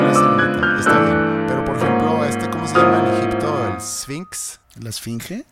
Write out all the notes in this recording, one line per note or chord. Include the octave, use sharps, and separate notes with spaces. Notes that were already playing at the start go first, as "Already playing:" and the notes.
Already playing: C#3 F3 G#3 B3 D4
D6 E6
F#6 G#6
F6 G6
G2 E3 A3 D4 E6 F#6
G#2 F3 A#3 C#4
G#2 F3 A#3 C#4 E4 D#6 F6